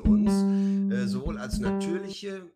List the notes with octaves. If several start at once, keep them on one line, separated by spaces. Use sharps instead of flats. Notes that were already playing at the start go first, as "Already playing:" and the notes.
G#3
G3
G#3
G#3
G3